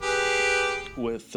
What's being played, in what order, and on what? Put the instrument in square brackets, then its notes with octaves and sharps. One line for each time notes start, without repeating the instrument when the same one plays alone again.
[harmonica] G4 G#4 B4